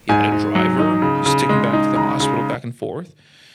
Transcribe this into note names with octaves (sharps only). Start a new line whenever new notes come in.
G#2 G#5
G#2
F#3
D#4
C#3
C#3
G#3
D#4
C#3 A#5
C#3